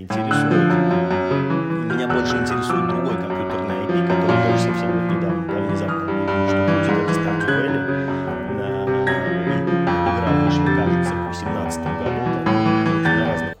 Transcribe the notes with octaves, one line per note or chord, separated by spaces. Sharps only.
A2
D3 E6 F#6
F3
F#2
F#2
F#2
C#3
E3
E3
B2 F6 G6
E2 E6 F#6
B2 E6 F#6
B2 D#6 F6
F3 D6 E6
F#2
F#2
F#2
F#2
F#2
F3
F#2
A#2
F3
A#2
F3
E3
E3
G2
E3
E3 D#6 F6
G2
G2
G2
E3
G#2
E3
G#2
G6
C#3 F#6 G#6
F#2
C#3
F#2
E2
C3
C3
C3
F#2 G#6 A#6
F3
C#3
F3
F2
F2
D3
F2
C3 G6 A6
F3
F2
F2
E2
E2
E2
B2
E3
A2
E3
E3
E2 G6 A6
E2